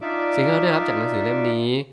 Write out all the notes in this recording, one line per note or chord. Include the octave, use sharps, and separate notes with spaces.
D4 D#4 F4 D5 E5 D6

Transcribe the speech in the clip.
สิ่งที่เราได้รับจากหนังสือเล่มนี้